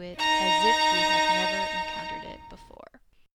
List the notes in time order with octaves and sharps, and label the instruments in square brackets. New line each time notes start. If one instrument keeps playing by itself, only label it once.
[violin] D#4 A#5